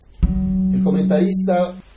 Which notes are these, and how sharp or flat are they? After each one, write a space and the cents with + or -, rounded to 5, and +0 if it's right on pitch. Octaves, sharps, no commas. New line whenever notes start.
F#3 +30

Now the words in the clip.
El comentarista